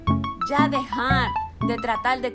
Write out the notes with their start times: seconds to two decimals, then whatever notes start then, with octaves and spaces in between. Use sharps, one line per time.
0.07 F#2 C#3 A3 C#4 C#6
0.24 C#6
0.41 E6
0.58 B2 A3 C#4 C#6
0.75 C#6
0.93 B5
1.10 C#2 B2 F#3 F#5
1.27 B5
1.36 A5
1.61 B2 A3 C#4 C#6
1.78 E6
1.95 C#6